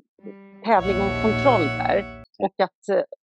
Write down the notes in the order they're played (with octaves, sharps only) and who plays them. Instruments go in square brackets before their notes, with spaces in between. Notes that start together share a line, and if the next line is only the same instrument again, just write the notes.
[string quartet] G3
[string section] A#1 D#2 [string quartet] C#5 E5 F#5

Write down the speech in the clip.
tävling om kontroll där. Och att uh,